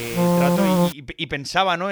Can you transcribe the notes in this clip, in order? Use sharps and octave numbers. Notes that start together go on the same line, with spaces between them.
F3
G3
F#3
F3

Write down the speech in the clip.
trato y, pensaba, ¿no?